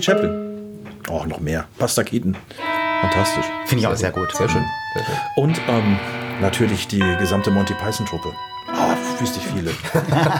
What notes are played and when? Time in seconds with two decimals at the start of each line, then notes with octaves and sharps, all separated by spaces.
0.08 G#3 G#4 A4
2.59 D#4 E4
4.16 D#5
4.34 D4
4.49 A5
5.13 G#5
5.49 B2 A#3 D4
7.01 F#4 C5
7.40 B5
8.68 B3 E4